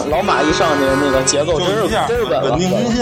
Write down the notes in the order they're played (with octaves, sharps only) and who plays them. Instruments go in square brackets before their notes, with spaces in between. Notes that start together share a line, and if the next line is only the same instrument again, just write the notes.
[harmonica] F#3 G#3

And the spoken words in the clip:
老马一上去那个节奏真是就一下真是稳了，稳定稳